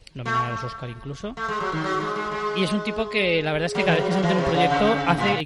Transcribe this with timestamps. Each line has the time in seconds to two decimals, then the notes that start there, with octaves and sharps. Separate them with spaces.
0.25 A3
1.37 A3
1.48 G#3
1.60 F#3
1.72 D#3
1.84 F#3
2.00 G#3
2.16 G#3
2.32 G#3
3.75 F#3
3.87 E3
3.98 F#3
4.11 F#3
4.23 E3
4.38 C3
4.54 C#3
4.70 C3
5.18 A2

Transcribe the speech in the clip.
nominada a los Oscar incluso. Y es un tipo que la verdad es que cada vez que se mete en un proyecto hace